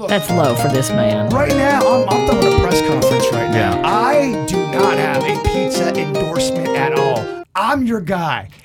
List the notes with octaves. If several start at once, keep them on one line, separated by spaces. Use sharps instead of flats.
G#3 D#5
A#2 F5
D#5
A#2
F5
D#4 D#5
G#3
A#2
A#2
D#4 C#5
G#3
C5
A#2
C3 G#4
A#3
G4
D#3
D#4 A#4
C3
C5
A#3 A#4
C5
D#3 F4
D#4
C3
A#3
D#3
D#4
D#3 G4
C4
G4
G#4
G3
D#3 C5
A#4
G#4
D#3 A#4
G#4
C4
G3 F4
D#3 G4
D#3 D#5
C4 C5
G3
A#4
D#3
F3 G#4
F4 G4